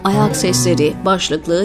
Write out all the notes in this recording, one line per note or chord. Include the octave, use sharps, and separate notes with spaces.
C#3
D#3
C4
B3
B2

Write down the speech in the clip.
ayak sesleri başlıklı